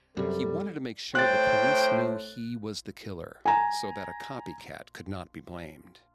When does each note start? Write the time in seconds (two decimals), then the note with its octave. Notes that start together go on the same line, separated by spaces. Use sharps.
0.17 F#2 C3 G3 A4
1.15 A2 C5 G5 F#6 A6
3.45 G#5 A#5